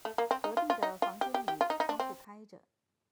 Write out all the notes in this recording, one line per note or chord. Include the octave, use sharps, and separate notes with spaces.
A3
A#3
C4
D#4
F4
F4
D#4
F4
G4
G4
G4
F4
D#4
D#4
D4
C4